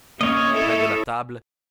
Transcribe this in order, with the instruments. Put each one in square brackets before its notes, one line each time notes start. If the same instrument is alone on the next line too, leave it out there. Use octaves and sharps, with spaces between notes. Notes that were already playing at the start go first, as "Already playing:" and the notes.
[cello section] A#3 C#4 [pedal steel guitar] C#5 D#5
[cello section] E4 A4